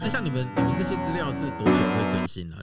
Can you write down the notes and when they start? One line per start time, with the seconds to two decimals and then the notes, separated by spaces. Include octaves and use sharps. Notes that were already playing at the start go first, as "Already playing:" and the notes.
Already playing: G2 D3 B3
0.57 E2 B2 F#3 C#4
1.66 F#2 F#3 B3 D4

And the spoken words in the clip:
那像你们，你们这些资料是多久会更新啊？